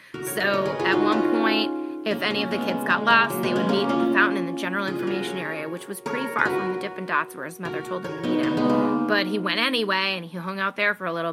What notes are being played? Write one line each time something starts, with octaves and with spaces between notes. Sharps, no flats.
F#4 A#4
A#4 C#5
B4 D#5
A#4 C#5
G#4 B4
F4 G#4
D#4 F#4
C#4 F4
A#3 C#4
A#3 C#4
G#3 B3
A#3
G#3
A#3
F#3
G#3 B3
A#3 C#4
A#3 C#4
C#4 F4
F4 G#4
B4
F#4 A#4
A#4 C#5
A#4 C#5
B4
F#4 A#4
F#4 A#4
A#4 C#5
B3 D#4
B3 D#4
G#3 B3
A#3